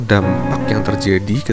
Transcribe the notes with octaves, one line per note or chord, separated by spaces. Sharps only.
E2 B2 F#3 B3 C#4
C#4
C4
C#4
C#4